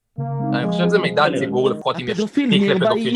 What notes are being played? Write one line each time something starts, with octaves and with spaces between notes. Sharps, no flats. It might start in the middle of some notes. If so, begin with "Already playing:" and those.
C#3 A#3
G#3 C4 D#4
F3 G#3
C4 F4 G#4
F3 G3
C#4 G4
D#3 G#3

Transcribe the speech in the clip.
אני חושב שזה מידע כנראה. ציבורי, לפחות אם יש תיק לפדופיל.